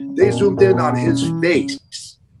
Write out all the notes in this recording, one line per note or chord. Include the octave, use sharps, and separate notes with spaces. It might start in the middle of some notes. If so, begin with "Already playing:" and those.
Already playing: C#3
A#2
B2
C#3
A#2
B2
B2
C#3
E3
C#3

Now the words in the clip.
they zoomed in on his face.